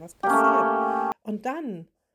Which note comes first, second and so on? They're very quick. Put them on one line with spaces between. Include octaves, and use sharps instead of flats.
G4 A#3 C#4 A3